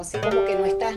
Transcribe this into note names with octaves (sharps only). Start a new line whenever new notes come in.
A2
G#3
G3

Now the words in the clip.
así como que no estás